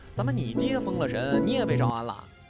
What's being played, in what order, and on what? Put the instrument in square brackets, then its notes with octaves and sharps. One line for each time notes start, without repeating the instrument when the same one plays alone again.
[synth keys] B2
A3 C#4 E4 B4
B2
A3 C#4 E4 B4
B2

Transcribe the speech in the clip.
怎么你爹封了神，你也被招安了？